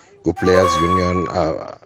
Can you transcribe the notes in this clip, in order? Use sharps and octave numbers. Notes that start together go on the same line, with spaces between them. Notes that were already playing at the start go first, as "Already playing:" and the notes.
G5
D6
C5
C#6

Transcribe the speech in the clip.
ku-players union